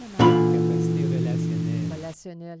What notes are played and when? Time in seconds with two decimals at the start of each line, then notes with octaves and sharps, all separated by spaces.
0.19 A#2 D3 E3 F4 B5